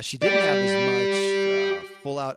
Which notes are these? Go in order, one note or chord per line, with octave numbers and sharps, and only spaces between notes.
G4 D5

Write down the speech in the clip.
she didn't have as much uh, full out